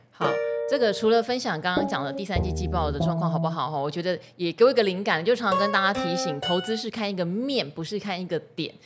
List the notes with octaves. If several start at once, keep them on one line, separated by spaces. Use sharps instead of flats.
A#4 D5
C#4
D#2
E3
C#5
C4
F#5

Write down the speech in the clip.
好。这个除了分享刚刚讲的第三季季报的状况好不好哈，我觉得也给我一个灵感，就常常跟大家提醒，投资是看一个面，不是看一个点。